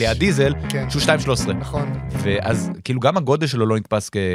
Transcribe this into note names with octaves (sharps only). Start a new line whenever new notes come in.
D#2
C#3 G#3
D#2
C#3 G#3
C2
A#2 F#3 C4
C2
A#2 F#3 C4
C2
C3 D#3 G#3
C2
C3 D#3 G#3
F#2
F3 G#3 C#4